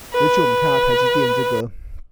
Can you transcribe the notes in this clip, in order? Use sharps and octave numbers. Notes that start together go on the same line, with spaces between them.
B4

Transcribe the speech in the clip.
尤其我们看到台积电这个